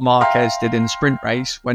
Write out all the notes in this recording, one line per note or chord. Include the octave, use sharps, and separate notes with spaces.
E5 F5 G5 A#5 C6 F6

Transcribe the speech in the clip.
Marquez did in the sprint race when